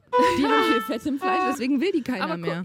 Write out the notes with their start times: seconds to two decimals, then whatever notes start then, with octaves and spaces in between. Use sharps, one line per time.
0.13 B4
0.49 A4
1.22 F#4